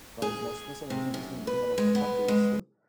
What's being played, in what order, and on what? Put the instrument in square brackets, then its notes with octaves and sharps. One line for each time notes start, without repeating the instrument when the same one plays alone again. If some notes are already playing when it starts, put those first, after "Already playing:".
[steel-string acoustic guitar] G#4
C3
F#2
B4
G#3
B3
G#3